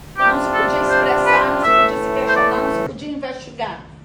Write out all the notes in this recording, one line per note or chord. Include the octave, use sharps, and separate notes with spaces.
C3 G3 D4 F4 G4
A4
C5
B4
A2 E3 A3 E5
C5
D5